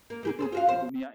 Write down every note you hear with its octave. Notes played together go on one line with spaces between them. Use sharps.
A#3
A#3 G4 G#4
G#4 A4 C5
F4 F#4 F5
A#2 F3 C5